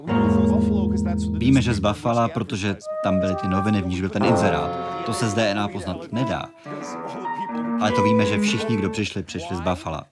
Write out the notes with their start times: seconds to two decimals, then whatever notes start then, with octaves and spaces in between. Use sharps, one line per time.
0.07 E2 G#2 A#3 C#5 F5
2.84 D#5
3.30 G4
4.21 F2 C3 F#3 F4
6.14 E4
6.66 D3
6.81 E2
7.07 E2
7.25 A#5
7.49 A#2
7.64 A#2
7.90 B4
8.23 G#3
8.48 A3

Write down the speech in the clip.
Uh, Víme, že z Buffalo, protože tam byly ty noviny, v níž byl ten inzerát. To se z DNA poznat nedá. Ale to víme, že všichni, kdo přišli, přišli z Buffalo.